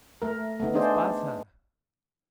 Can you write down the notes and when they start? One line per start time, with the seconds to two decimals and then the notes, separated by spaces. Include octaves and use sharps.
0.22 A3 A#4
0.60 A3 B3 D#4
0.74 D4 D#4 G#4 C5 D5